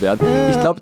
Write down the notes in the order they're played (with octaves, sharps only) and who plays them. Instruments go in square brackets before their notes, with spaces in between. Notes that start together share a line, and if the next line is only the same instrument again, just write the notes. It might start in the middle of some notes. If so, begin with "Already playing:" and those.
[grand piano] D#2 G#4